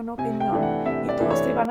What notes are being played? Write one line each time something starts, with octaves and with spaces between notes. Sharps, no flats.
C3 G#5
G5
E3 A3 D4
F#5
C3 E5
D5
E3 A3 D4
C#5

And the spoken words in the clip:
una opinión y todos te van